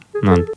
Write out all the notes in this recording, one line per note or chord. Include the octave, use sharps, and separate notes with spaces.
G#4
A4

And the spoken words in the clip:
No,